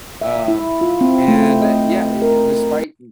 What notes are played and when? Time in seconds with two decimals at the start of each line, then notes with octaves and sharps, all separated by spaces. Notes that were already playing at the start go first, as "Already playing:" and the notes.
0.21 E5
0.48 E4
0.81 F4
1.01 C4
1.28 A3
1.61 D#5
2.22 A#4